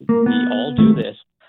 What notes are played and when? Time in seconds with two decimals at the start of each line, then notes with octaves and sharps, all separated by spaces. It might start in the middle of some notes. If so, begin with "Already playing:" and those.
0.09 A#3
0.26 B3
0.78 D#3 G#3 A3 C4